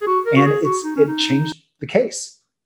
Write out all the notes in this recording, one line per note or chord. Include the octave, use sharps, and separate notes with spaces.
G#4
F#4
A#4
F#4
G#4
F#4
D#4
C#4
D#4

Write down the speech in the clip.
and it's it changed the case.